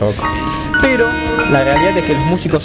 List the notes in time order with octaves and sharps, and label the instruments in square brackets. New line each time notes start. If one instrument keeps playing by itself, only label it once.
[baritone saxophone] D#4 [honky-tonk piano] C#6 D#6 A#6
[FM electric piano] F#6
[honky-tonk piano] F6 D#7
[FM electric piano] A#5 [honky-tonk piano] A#6 C7 F#7